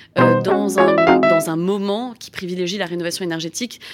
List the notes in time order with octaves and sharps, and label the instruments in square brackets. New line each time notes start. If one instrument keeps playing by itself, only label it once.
[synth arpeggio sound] B2 G3 B3 D#4 [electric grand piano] C5
[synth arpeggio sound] G#3 C#4 F#4
[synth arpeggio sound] G#3 C#4 F#4 [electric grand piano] C#5
[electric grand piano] D5
E5
[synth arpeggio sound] G#3 C4 D#4 F#4 [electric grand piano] F5
[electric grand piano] E5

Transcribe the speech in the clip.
dans, un, dans un moment qui privilégie la rénovation énergétique.